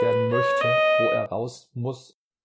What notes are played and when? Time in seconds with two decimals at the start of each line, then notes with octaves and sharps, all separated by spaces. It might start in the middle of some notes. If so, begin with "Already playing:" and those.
Already playing: B4
0.33 C#5
0.60 D#5